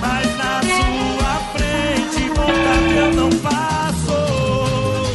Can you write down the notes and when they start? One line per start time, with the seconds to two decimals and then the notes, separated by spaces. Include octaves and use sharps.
0.16 D#5
0.63 F#4
0.94 G#4
1.74 D#4
2.48 E4 C#5 G5 A5